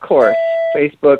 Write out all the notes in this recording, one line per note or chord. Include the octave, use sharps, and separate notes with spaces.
E5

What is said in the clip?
course. Facebook,